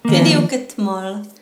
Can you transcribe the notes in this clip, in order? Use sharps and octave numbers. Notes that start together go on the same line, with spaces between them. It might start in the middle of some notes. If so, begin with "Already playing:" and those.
D#3 F3 A#3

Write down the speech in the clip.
כן. בדיוק אתמול,